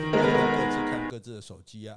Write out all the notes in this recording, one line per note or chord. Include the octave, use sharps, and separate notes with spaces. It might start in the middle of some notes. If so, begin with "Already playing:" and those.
Already playing: D#3 A#4
G#3 B3 A#4
B4
A#4